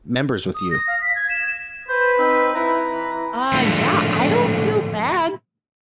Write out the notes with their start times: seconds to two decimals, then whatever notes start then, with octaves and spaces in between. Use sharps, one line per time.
0.55 D#6
0.71 A#6
0.87 F5
1.01 B6
1.16 G#6
1.30 E7
1.88 B4 C5
2.18 C4 D#4
2.54 E4 B4 A#5
2.91 E3
3.53 A2 D3 F3 G#3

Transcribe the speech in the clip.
members with you. Uh yeah, I don't feel bad.